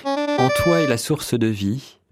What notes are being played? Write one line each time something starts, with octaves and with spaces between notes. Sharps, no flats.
C#4
D4
D4
G4
D5